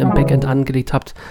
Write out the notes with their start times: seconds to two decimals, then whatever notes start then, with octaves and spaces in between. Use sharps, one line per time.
0.02 F#3
0.08 G#3
0.13 E3
0.19 C#3